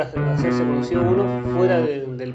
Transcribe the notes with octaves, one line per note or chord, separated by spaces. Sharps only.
D3
C#3
B2
B2
A2
B2
B2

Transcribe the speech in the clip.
a hacerse conocido uno fuera del